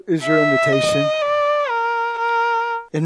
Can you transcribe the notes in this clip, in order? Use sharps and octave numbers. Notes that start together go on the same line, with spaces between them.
E5
D#5
D5
A#4
A#4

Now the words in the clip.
is your invitation. And